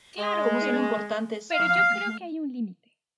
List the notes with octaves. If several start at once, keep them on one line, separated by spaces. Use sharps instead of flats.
G#3
F5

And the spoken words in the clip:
Claro. Cómo son importantes. Pero yo creo que hay un límite.